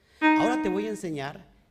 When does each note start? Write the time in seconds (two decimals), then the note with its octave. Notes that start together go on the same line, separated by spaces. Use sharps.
0.22 D#4